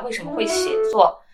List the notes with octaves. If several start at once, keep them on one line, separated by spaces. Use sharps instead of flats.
D4
E4
F#4
A4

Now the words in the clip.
为什么会写作？